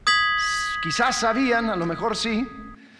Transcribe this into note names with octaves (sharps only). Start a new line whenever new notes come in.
D#6 G#6 B6 F#7